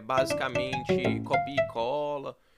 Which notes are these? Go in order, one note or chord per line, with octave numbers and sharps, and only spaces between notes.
E4
D4
D4
G#5
F#3
A1
F5
E5